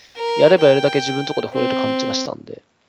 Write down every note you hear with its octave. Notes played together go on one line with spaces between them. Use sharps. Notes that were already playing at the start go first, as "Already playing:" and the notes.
A#4
G5
C4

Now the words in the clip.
やればやるだけ自分のとこで掘れる感じがしたんで。